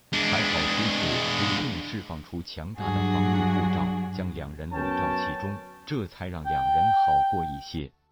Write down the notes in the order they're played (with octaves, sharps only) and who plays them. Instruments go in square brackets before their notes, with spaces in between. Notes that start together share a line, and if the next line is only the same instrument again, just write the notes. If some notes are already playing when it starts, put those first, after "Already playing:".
[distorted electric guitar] G#3 D4
[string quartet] G2 F#3 D4 F#4 G#4
[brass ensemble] F#2 B3 C#4 G5 A5
[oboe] G5